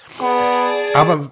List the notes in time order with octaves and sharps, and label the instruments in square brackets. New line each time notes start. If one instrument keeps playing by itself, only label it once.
[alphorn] B3 [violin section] G#4 D5 A5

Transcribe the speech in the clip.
aber